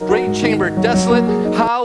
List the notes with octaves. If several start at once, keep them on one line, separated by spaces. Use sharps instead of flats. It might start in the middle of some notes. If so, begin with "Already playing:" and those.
Already playing: F#3 D#4 A#4
F#4
G#2
D#3
D#4
F#3
F#3
A#3
G#4
D#4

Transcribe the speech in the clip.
great chamber desolate. How